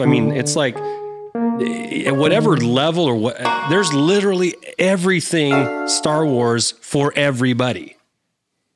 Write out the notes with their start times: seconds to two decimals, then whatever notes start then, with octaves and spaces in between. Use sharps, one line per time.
0.05 D3
0.76 G#4
1.35 A#3
2.07 C#5
2.26 D#3
3.45 A#3 F#4
5.51 D4 F#4 A4 E5 F5